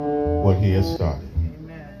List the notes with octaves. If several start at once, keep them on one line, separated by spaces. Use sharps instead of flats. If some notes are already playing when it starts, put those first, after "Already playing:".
Already playing: D3
E3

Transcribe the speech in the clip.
what he had started.